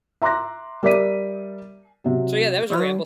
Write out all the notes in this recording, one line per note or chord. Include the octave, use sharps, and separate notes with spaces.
E5 A#5 C6 D6 F#6 A#6
G3 A#4 D5 E5 B6 D#7
C3 F#3